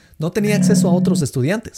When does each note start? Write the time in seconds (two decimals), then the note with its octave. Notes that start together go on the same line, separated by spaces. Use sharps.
0.40 D3
0.47 F#3
0.54 B3
0.61 E3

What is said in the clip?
no tenía acceso a otros estudiantes.